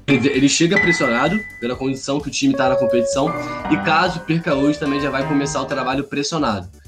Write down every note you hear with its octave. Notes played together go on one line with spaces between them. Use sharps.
D7
B6
C#5
B2 D#3 D4 D6 C7
G2 F#5 A#5 F#6
C5
D5
C4
D#3
G4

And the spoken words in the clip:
Ele chega pressionado pela condição que o time está na competição e caso perca hoje, também já vai começar o trabalho pressionado.